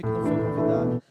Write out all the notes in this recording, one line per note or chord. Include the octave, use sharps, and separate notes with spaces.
A2
E3 A3 D4
A2
E3 A3 D4
B2